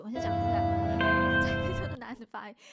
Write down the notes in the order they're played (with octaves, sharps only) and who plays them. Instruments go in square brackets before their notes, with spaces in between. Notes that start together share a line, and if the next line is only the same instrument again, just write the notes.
[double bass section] F1 E2 G2 [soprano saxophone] E4 [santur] F5
[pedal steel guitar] C5 [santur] E5